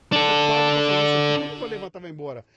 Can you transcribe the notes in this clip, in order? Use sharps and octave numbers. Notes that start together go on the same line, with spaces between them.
D4 A4